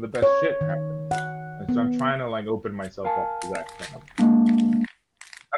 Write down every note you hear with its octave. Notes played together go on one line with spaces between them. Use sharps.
C#5
D#3
F#5
B3
A#4 F5 G#5 A5
G#3 A#3 D4